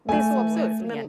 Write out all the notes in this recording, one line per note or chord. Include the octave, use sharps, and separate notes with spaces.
A3 G#5